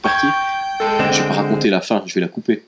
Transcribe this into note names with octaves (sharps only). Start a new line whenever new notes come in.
G5 C#6 G6 G#6
G#3 A4
D3 G#3 C4 E7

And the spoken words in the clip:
partir. Je vais pas raconter la fin, je vais la couper.